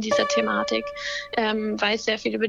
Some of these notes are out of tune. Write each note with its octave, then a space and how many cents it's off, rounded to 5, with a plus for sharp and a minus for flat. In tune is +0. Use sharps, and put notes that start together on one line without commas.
D5 -35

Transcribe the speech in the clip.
dieser Thematik, ähm, weiß sehr viel über